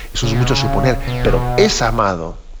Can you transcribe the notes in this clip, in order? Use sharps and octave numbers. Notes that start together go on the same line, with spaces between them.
C#3
B2
C#3
B2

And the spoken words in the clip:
Eso es mucho suponer, pero es amado,